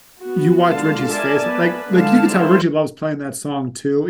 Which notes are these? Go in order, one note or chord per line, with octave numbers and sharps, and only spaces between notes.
B3 F#4
D3 G#3 F4 F5 A5
A#4 D5 E5 G#5 A5
B3 B4
D3 G#3 F5 A5
G3 C4 E4 A4 A#4 C5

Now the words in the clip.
you watch richie's face like like you can tell richie loves playing that song too